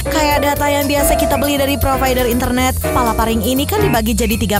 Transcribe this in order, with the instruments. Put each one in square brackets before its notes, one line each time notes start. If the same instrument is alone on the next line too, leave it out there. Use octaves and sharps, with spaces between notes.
[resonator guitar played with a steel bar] A2 F#3 B3 D4 [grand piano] C#5
[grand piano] D5
D#5
[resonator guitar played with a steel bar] A#2 G3 C4 D#4 G#4 [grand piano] E5
[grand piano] F5
E5
[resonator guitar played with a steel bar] A2 F#3 B3 E4
[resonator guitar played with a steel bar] E3 A3 D4 F#4 A#4 [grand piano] D#5
[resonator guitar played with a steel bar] D3 F#3 A#3 D#4 G#4